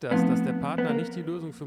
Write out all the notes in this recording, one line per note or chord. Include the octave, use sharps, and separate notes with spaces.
F3 A3 B3 C4 D#4
B3
A#3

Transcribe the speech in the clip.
das, dass der Partner nicht die Lösung für